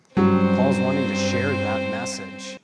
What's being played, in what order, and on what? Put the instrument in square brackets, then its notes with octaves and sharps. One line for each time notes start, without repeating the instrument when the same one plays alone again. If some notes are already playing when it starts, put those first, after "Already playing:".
[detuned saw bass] G2 [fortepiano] F#3 [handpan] G3 C#4 G4 [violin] C4 C5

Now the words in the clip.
Paul's wanting to share that message.